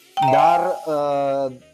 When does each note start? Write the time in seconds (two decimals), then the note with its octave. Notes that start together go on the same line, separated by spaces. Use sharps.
0.17 G5
0.22 A#5
0.28 E5
0.33 G5
0.39 G#5